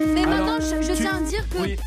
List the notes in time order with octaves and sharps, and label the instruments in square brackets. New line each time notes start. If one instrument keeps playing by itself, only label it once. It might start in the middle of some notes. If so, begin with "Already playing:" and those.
Already playing: [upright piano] D#4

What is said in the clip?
Mais Alors, maintenant, je, je tu- tiens à dire que Oui.